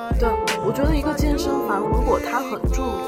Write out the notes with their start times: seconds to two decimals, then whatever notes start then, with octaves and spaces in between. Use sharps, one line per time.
0.23 G#3 A4
0.43 F3
0.63 D2
0.84 D2
1.04 F#3
1.24 A#3
1.44 F#3 G#4
1.64 A3
1.84 E3 A4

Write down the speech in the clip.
对，我觉得一个健身房如果它很注